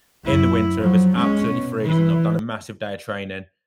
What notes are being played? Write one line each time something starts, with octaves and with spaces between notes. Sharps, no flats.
F#2 E4
F3 F#3
G#3 C#4
B2
E3